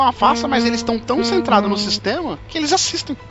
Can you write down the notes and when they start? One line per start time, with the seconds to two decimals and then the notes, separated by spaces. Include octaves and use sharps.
0.21 A#3
0.53 A#3
1.17 A#3
1.50 G#3